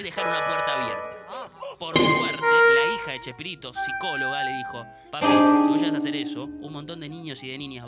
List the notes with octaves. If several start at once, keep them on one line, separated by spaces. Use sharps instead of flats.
A4 B4 D5 D#5 G#5 B5
C6
A#4
G5
C4 D4 D#4 G4 G#4